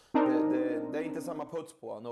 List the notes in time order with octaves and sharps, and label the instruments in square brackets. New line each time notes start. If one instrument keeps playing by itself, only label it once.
[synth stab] C4 D4 D#4 A#4